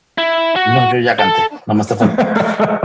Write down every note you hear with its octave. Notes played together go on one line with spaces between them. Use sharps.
E4
F#4
A4